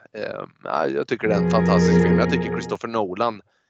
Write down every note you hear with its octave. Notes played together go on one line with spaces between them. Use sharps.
F2 B2 F3 G#4 A#4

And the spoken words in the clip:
Ehm, jag tycker det är en fantastisk film. Jag tycker Christopher Nolan